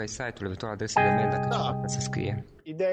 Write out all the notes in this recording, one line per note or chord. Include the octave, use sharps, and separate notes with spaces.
C2 G#4 D#5 G5 G#5